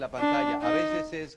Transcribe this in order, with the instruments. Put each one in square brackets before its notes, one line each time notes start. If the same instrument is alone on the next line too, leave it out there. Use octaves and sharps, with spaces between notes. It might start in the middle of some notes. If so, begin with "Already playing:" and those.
[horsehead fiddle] D4
D#4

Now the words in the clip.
la pantalla. A veces es